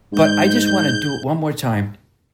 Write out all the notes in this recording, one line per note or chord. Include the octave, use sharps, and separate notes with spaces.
G#2 G6